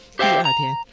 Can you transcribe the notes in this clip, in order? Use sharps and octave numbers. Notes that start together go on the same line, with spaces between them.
G4 C5 E5 F5 G5
A#5